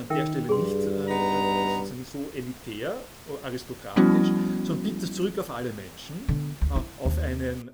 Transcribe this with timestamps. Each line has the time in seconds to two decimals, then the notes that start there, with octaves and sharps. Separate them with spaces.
0.10 D#3 A#4 E5 G5
0.49 G2 G#4 C6
1.08 B3 D#4 A#5
3.96 F3 G3 B3 C#4 E4 F#4
6.28 D3 B3
6.61 D2
6.76 E4
7.05 D#2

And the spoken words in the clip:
an der Stelle nicht ähm, sozusagen so elitär, aristokratisch, sondern biegt das zurück auf alle Menschen, äh, auf, einen,